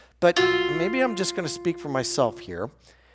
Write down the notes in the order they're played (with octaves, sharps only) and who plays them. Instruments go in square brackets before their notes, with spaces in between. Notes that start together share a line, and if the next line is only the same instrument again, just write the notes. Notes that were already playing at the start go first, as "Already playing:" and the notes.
[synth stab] B1 F#4 E6 [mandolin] F4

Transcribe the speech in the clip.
but maybe I'm just going to speak for myself here.